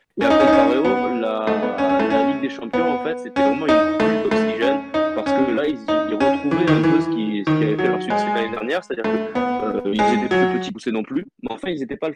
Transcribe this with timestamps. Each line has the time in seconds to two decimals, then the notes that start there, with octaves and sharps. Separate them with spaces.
0.21 C#4
0.30 D#4
0.40 C#4
0.47 D#4
0.53 C#4
0.85 B3
1.47 A3
1.62 B3
1.78 C#4
1.89 C#4
1.99 A3
2.10 C#4
2.73 B3
3.36 C#4
3.69 D#4
4.00 A3
4.31 A3
4.62 C#4
4.94 D#4
5.26 C#4
5.88 D#4
6.20 C#4
6.51 E3
6.67 D#3
6.83 E3
7.47 D#3
7.78 F#3
8.10 G#3
9.04 A3
9.35 B3
9.99 G#3
10.31 F#3